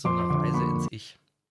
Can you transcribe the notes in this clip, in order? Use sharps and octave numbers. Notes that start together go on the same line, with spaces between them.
F2 C6 D6
D3 C6 D6
A#3 B5 C#6